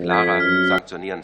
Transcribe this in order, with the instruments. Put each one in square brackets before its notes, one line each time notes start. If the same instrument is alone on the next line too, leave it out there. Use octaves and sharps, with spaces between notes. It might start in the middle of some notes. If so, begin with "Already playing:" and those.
Already playing: [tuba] F2
[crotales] G#6 B6
[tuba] F#2 [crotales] F6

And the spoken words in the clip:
klarer sanktionieren